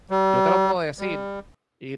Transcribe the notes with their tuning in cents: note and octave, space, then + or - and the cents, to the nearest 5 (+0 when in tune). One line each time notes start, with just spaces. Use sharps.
G3 -35
G3 +20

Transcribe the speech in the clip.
yo te lo puedo decir, y